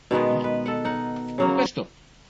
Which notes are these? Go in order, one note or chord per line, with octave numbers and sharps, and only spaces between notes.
B2 D#3 G#3 B3
B4
A4 F#5
D#4 F#5
C#3 F#3 A#3